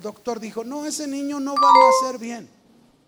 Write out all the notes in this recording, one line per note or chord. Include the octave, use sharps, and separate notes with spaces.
D6
B5
A#5
C5
C6